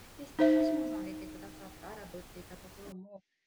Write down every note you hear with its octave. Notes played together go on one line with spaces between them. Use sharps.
D#4 C5 E5